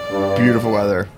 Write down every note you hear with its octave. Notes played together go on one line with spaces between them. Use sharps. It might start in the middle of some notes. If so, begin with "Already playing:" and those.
Already playing: D5
G2